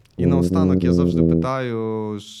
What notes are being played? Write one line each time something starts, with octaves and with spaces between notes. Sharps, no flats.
F2
F#2
F2
E2